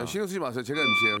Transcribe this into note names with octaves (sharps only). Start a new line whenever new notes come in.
D6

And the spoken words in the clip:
아, 신경 쓰지 마세요. 제가 MC예요.